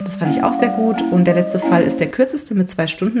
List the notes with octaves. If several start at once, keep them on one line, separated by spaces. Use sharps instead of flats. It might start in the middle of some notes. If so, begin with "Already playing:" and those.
Already playing: G3
A#3 C#4 E4 F#5
F5
G3 F#5
A#3 C#4 E4 F5
G3 D#5
C#5
A#3 C#4 E4
C5